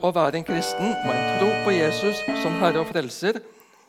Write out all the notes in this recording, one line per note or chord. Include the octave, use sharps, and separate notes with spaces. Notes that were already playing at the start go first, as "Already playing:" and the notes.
G2 D4 F#5
A#2 D3 D#5
A3 C#4 E5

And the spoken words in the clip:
å være en kristen må en tro på Jesus som Herre og Frelser,